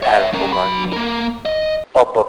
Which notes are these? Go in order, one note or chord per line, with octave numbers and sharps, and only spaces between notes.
C#5 E5
C#4 A#4
F#3 B5
A#3 A#4
D#5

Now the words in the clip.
elfogadni. Abba